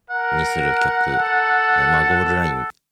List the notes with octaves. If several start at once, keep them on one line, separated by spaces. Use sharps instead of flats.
A#4 F#5
A4